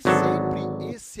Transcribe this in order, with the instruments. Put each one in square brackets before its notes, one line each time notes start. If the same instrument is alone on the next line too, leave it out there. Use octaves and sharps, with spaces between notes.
[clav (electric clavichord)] G#1 D3 F#3 B3 D4 A4